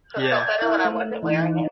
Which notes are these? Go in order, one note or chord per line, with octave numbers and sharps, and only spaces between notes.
D5 G5 A5 G#6
E4 A#4 E5 F5 F#6
A3
E3 D#4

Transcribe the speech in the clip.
so it Yeah. felt better when I wasn't wearing it,